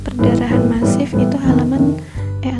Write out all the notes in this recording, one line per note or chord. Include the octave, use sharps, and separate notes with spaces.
A2 E3 G3 B3 E4
A2 E3 G3 B3 E4
A2 E3 G3 B3 E4
A2 E3 G3 B3 E4
F2 C3 D#3
F2 C3 D#3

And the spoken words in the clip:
perdarahan masif itu halaman eh